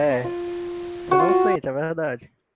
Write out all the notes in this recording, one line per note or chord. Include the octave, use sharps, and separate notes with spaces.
F4
F#4
F4
F#4